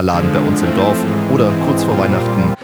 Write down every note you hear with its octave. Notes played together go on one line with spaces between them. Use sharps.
D3 F3 G#3
A2 F3 A3 C4
G#2 E3 G#3
G#2 E3 G#3 C4
A#2 G3 C4 F4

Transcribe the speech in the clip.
Laden bei uns im Dorf oder kurz vor Weihnachten,